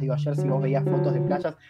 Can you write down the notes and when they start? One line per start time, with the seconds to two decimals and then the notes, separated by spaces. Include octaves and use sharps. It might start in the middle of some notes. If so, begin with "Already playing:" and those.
Already playing: D3
0.38 F#3
0.48 G3
0.86 F#3
0.92 F3
1.27 F#3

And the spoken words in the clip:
Digo, ayer si vos veías fotos de playas,